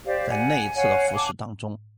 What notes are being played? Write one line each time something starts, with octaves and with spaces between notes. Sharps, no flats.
G4 C5 D5 F5
F#5 G#5
C#5 F5 F#5 G#5
A5 D6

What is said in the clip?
在那一次的服饰当中